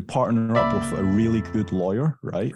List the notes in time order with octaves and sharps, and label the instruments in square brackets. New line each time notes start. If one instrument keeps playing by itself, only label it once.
[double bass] C#2 A#3 [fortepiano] D5 E5 B5
[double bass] F2